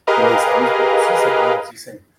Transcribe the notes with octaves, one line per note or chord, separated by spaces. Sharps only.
G4 G#4 A#4 B4 D#5 F5